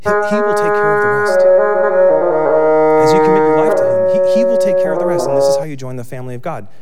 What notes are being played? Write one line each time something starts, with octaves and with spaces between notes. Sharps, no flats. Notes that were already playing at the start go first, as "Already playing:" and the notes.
G#3
G#3
F#3
F#3
G#3
F#3
G#3
F#3
D#3
F3
D#3
C#3
D#3
G#3
F#3
D#3
F3
B2
C#3